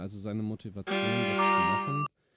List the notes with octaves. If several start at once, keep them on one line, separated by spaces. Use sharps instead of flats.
G3 F4
A#5 D6